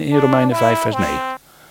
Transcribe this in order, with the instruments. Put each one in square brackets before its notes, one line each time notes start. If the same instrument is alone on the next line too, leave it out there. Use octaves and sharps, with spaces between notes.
[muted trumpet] D4
E4
C4